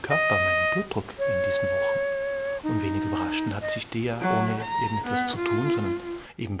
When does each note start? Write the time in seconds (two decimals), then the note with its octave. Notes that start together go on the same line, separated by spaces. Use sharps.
0.11 D#5
1.19 C#5
2.63 D#4
3.61 D#5
4.20 F#3
4.61 A#5
5.04 B3
5.36 F4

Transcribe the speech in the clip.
Körper, meinem Blutdruck in diesen Wochen. Und wenig überraschend hat sich der, ohne irgendetwas zu tun, sondern eben